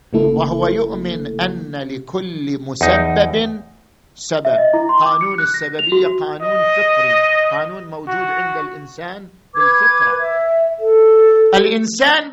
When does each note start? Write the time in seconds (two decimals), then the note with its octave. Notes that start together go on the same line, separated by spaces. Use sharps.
0.13 G1 C#3 A3 A#3 E4 A4
2.81 E2 D#4
4.45 E5
4.58 D#5
4.74 E4
4.89 C6
5.06 D6
5.21 C#7
5.38 F#6
5.54 A#6
5.79 F7
5.92 F#4
6.42 D#5
8.08 F#4
9.55 B4 D6 G#6
10.19 E5
10.80 A4